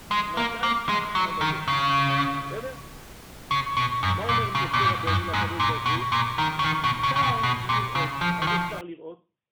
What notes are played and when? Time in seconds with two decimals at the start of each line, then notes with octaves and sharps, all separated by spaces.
0.11 G#3
0.37 A#3
0.63 A#3
0.89 G#3
1.15 F#3
1.41 D#3
1.68 C#3
3.51 C#3
3.77 B2
4.03 F#2
4.29 A#2
4.55 C#3
4.73 A#2
4.81 G#2
5.07 F#2
5.34 G#2
5.60 A#2
5.86 B2
6.12 A#2
6.38 D#3
6.59 C#3
6.64 D#3
6.84 B2
7.03 C#3
7.16 C#3
7.23 B2
7.43 B2
7.69 A#2
7.95 C#3
8.21 F3
8.42 D#3
8.47 F3